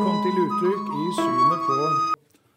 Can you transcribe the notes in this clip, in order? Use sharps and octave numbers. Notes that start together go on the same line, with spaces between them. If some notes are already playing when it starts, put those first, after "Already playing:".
Already playing: G#3 B5
D#6
B5
C#6
A#5
B5
E4 C#6
D#6
C#6
D#6